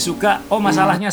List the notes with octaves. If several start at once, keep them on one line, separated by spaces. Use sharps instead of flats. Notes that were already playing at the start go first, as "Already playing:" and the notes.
Already playing: G2 G3 A#3 C#4
D#3 G3 B3 D#4 G#4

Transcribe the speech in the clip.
suka, oh masalahnya